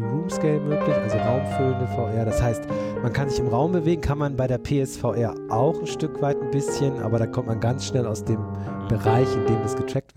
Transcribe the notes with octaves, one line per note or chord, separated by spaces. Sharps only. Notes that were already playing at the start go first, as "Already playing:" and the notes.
Already playing: G3 A#4
G3 C5
G3 D5
C5
D5
G2 D#5
F5
D#5
G2 F5
G#3 F5
D3 D5
G#2 C5
A#4
A#3
G#4
A#1
A#1
A#3
D3
D3 G4
D#2 G#4
C3 G4
G#4
A#3
G#4
F2 A#4
C3
G2
G#3
G2
G2
C3 G4
C3 G4